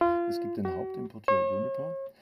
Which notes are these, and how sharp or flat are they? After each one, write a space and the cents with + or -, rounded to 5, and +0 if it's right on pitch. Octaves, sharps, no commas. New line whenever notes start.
F4 -25
F#4 +40
C#5 -40